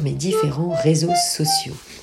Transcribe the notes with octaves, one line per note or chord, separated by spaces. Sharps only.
A4
E5
F5
G5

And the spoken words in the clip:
mes différents réseaux sociaux.